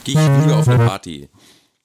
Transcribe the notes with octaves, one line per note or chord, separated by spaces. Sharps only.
D#3
C#3
D#3
B2
A#2